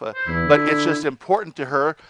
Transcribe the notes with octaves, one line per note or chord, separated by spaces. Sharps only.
C5
E2 E4
D3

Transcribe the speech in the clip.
Uh, but it's just important to her.